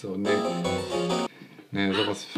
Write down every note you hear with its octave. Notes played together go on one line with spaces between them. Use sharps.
A#2 E4 G4 G#4
F3 C4
F#2 D#3 C4 B4 C#6
A5
F3 G#3 C#4 F4
A#3 C4 C#4 D#4 F#4 G4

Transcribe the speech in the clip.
So, nee. Nee, sowas.